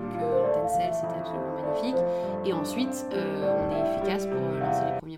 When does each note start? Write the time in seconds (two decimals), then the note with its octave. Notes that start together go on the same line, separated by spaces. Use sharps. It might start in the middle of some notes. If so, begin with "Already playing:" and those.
Already playing: A#2 G3 D4
0.14 F4
0.21 A#4
0.32 C5
0.44 A3 D5
0.64 F5
0.74 E3
0.84 E5
1.03 F2
1.33 C4
1.63 A3 D5
1.93 F3 C5
2.23 G2
2.52 D4
2.82 C4
3.12 G3
3.41 A2 D5
3.71 E4
4.01 G3
4.31 C3
4.61 E2 F5